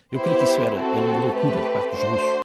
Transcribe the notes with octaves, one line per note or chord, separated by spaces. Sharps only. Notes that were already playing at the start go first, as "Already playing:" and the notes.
B3 E4 G4 C5
C4 F#4 A4
A3 C4 G4 B4
A3 D4 F#4 C5